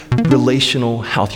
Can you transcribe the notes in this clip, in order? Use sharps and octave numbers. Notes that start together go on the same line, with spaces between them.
B2
A#3
E3
D4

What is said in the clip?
relational health.